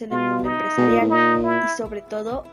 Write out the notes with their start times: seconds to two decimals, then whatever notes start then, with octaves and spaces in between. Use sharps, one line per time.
0.11 B2 F4
0.44 D#4
0.78 B2
0.88 A#2
1.01 A2
1.10 A#2 D#4
1.44 E4